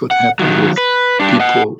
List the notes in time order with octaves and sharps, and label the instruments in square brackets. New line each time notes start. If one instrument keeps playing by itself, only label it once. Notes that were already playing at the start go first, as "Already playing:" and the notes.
[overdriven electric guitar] F#5
D#3 F#3
B4
G2 D4
D#5 F#5